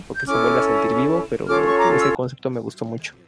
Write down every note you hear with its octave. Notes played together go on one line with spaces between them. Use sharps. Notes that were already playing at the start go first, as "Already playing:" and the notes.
G6
C#4 E4 A4 D6 F6
C#4 F4 A4 C#5 D6 F6
C#6
A#5 D6
E6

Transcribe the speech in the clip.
Porque se vuelve a sentir vivo, pero ese concepto me gustó mucho.